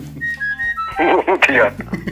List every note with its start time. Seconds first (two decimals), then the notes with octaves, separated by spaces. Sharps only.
0.21 A#6
0.40 G#6
0.59 A#6
0.77 E6
0.96 G5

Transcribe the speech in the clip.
Iya.